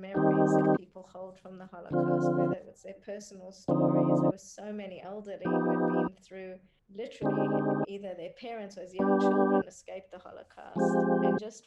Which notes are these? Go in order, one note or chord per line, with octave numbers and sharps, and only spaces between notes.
D#3 G3 C4 D#4 G4
D3 F3 C4 F4
D3 F3 C4 D#4
F3 B3 D#4 G4
D3 G#3 C4 D#4 G4
G3 B3 D4 G4
F3 G#3 C4 G4